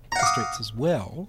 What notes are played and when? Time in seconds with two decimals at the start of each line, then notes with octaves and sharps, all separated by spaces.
0.12 A#5
0.16 F#5
0.19 F5
0.23 D6
0.26 D#6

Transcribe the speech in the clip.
the streets as well.